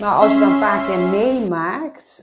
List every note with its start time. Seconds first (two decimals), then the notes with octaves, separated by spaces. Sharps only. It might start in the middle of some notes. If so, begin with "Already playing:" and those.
0.20 C#4 E5 C6